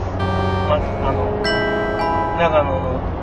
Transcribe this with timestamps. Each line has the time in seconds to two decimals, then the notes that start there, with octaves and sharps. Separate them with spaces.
0.20 F#3 G4
0.79 C#3 G#3
1.44 E4 G6 B6 F#7
1.99 G#5 B5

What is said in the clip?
ま、あの、長野の